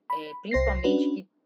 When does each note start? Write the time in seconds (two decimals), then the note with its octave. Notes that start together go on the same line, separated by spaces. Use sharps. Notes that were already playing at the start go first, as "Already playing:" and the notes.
0.10 B5
0.51 C2 C5 A#6 C7
0.84 C#4 D4 F#4 B4